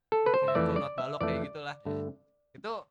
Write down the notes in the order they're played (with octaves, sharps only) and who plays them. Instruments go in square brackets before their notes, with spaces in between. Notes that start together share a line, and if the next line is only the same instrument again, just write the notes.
[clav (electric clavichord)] A4
B4
C5
E5
F2 E3 A3 D5
D5
E5
F2 E3 A3 D5
G2 D3 A3